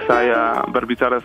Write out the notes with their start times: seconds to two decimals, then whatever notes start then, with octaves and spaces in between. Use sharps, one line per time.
0.01 A4
0.12 F#4
0.23 A#4
0.34 D#4
0.45 G#4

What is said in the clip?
saya berbicara